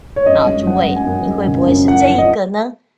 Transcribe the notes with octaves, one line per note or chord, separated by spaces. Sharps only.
C#5
F#2 D#5
G#3
G#3 F#5
F#2
G#5
F#2 F#5
G#3
C#3
F#2
F3 F#5
F3
D#5